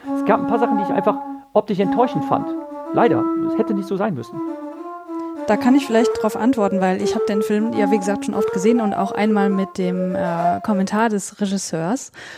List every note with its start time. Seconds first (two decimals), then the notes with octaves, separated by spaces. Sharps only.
0.04 C#4
1.81 C#4
1.96 D4
2.10 C#4
2.25 C#4
2.39 E4
2.55 D4
2.70 D4
2.85 E4
2.99 E4
4.17 F4
4.32 E4
4.46 D4
4.62 D4
4.71 E4
4.76 F4
5.06 E4
5.36 D4
5.50 C#4
5.65 C#4
5.80 F4
5.89 A#4
5.95 A4
6.10 A#4
6.25 A#4
6.39 C#5
6.54 A#4
6.69 C#5
6.99 G4
7.13 A4
7.28 A4
7.58 D4
7.72 C#4
7.96 D4
8.02 C#4
8.31 A4
8.46 A#4
8.61 A4
8.76 G5
8.91 F5
9.06 A#4
9.20 A4
9.35 A4
9.49 F4
9.79 A#4
9.94 C#5
10.09 D5
10.24 E5
10.38 F5
10.68 C#5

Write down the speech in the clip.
Es gab ein paar Sachen, die ich einfach optisch enttäuschend fand. Leider, das hätte nicht so sein müssen. Da kann ich vielleicht darauf antworten, weil ich habe den Film ja wie gesagt schon oft gesehen und auch einmal mit dem äh, Kommentar des Regisseurs